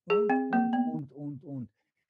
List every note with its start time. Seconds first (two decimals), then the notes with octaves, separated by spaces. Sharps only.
0.10 G#4
0.30 C4
0.53 A#3
0.73 B3